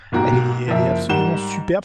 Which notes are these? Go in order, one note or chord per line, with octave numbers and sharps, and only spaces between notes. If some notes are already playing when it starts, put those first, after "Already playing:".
B1 G#2 A#3 F#4 G4 A#5
F#1 F3 A#3 A#4 E5
G#2 G3 A#4 F#5 E7 G7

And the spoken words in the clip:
Elle est elle est absolument superbe.